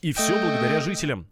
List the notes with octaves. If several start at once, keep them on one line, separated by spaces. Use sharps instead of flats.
A3 D#5 G5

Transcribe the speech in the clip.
И все благодаря жителям.